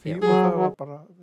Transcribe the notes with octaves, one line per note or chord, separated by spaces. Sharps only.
F#3 G#4
F#3